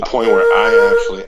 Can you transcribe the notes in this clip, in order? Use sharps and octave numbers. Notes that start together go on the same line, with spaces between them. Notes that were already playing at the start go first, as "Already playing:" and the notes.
A#4